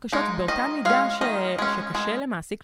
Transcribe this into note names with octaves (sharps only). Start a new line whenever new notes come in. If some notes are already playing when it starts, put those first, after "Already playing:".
G#3 D#4
D#3 D#5
G#3 C#4 F5
D#3 D#5
G#3 C#4
G#3